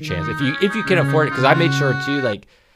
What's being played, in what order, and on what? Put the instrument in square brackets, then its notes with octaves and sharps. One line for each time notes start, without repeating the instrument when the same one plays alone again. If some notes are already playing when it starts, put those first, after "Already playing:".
Already playing: [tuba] D#3
[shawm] D#4
D#4
C#4
C#4
D#4
[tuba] C#3 [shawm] C#4
[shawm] D#4
[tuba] C#3 [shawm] F4
[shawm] F#4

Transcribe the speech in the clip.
chance if you if you can afford it. Because I made sure too, like.